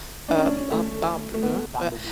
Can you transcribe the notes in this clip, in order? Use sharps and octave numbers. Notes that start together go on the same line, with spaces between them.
D4
C#4
D4
C#4
A3
A3
B3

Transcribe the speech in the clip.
Uh, Bar-